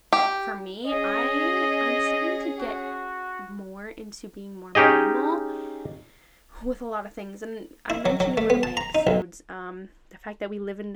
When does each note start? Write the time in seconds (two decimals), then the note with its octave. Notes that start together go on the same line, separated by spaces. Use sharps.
0.13 G4
0.85 C#4 G#4 D#5
2.58 F#4
4.75 C#4 D#4 G4 G#4 D#5
7.90 E4
8.06 F#3
8.20 F#3
8.37 A3
8.50 B3
8.63 A5
8.77 A#5
8.95 D#4
9.07 B1